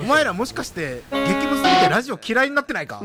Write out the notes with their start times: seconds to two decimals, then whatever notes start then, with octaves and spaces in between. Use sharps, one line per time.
1.13 G#3 C#4
1.64 F3 F#4